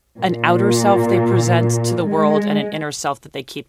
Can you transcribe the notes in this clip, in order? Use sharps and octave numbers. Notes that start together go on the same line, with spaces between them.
A#2
G#3